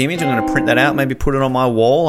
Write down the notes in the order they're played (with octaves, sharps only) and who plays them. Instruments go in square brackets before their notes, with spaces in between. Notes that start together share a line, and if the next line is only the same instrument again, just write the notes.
[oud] E3 C4
[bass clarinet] D#4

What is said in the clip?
image. I'm going to print that out, maybe put it on my wall.